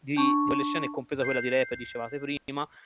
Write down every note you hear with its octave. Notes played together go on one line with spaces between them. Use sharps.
D4 A5 C#6
G6 C7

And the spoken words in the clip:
di, di quelle scene, compresa quella di rap, dicevate prima,